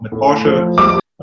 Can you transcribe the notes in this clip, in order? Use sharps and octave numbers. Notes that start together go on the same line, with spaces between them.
A2
F3
G3 D6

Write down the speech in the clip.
mit Porsche